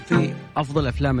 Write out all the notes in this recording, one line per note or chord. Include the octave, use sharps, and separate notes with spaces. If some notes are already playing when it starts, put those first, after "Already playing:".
C#3 F3 A#3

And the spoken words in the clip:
في أفضل أفلام